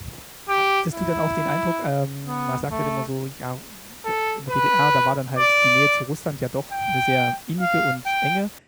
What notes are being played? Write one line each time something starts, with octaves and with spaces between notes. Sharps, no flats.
G4
E4
B3
A3
A4
B4
D5
G5
F5
G5